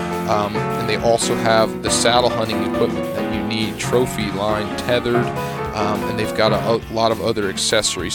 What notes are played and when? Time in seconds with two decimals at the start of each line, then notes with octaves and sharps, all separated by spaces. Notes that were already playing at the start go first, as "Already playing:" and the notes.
Already playing: F2 F3 A3
0.11 A4
0.33 G#4
0.55 C#3 F#3 A3 A4
1.20 A2 F#3 B3
1.86 G#2 F3 B3 D5
2.30 D5
2.52 A2 F3 B3 D5
2.74 D5
2.96 C#5
3.17 A2 G#3 B3
3.83 F#2 C#3 F#3
4.49 F2 F3 G#3
4.71 C#4
4.92 D4
5.14 F2 C#3 G#3 F4
5.36 B4
5.58 A4
5.80 F2 F3 B3 A4
6.02 B4
6.24 C#5
6.45 F#2 C#3 G#3 B4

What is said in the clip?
Um, and they also have the saddle hunting equipment that you need, trophy line, Tethrd, um, and they've got a, a lot of other accessories.